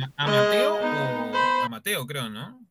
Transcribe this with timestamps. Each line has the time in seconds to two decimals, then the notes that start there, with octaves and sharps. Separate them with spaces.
0.25 G#3 D#5
0.80 B3 D#4
1.33 C5 B5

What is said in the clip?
a, Mateo o a Mateo, creo, ¿no?